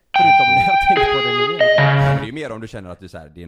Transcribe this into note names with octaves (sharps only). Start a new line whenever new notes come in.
G5
G#4
D#5
C#3